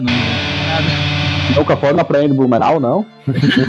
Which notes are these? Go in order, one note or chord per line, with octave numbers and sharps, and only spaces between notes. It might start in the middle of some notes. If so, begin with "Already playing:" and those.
F#2 D3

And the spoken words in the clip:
Não deu parada. Nunca foi na praia do Blumenau, não?